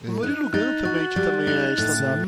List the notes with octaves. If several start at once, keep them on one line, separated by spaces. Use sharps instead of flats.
D#4 F#6
D#4 F#6 A6
F#4 F#6 A6
G3 F#6 A6
D#4 F#6 A6
A2 F#6 A6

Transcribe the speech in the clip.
O Murilo Gun também, que também é stand-up.